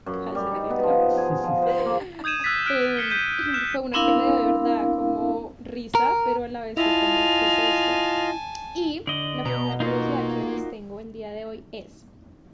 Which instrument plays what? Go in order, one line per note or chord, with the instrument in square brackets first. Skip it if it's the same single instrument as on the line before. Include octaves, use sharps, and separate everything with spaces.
[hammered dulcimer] F#2
G3
D#4
B3
F3
G#4
F3
C5
A#3
[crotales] D#6 G6 G#6 D#7 E7
E6 F#6 A6 B6
F6 F#6 B6 D7
B6 C#7 G7
G6 B6 D#7
F6 F#6 E7
[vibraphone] B3 C4 D4 E4 A#4 F5
[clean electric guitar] A#4
[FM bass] E4 [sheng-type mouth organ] F4 D#5 [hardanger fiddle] G#5 A5 [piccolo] F7
[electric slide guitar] D3 [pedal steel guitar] D5 D#5
[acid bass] B2 [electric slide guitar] B3 [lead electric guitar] A#5
[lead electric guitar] A#3 [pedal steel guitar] D#4 F#4 [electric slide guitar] F4 A#4